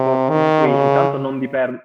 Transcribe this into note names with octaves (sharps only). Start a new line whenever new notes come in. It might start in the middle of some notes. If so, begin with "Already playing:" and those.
Already playing: C3
D#3
C#3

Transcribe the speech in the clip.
po- in cui intanto non, diper-